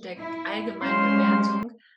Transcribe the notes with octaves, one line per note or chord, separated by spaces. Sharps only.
E4
G3 G#3 C#4 C5 F5 C6